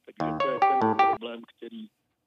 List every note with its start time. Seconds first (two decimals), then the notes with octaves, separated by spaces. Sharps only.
0.20 D#2
0.40 C#5
0.62 G4
0.82 A2
0.99 G4